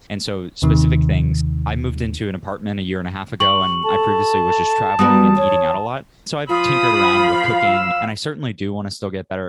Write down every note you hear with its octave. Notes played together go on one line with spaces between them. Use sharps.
D#2 C3 D#3
G4 C#6 F#7
A4 A5
G3 B3 F#4 A#4 D#6
E2 C#5
F3 F4 B5 D#6
F5
E6